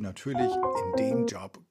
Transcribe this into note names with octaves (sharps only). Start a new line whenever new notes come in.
F5
F#4 F#5
F#4 F#5
C5 C6
A#4 A#5
C4 C5
A#3 A#4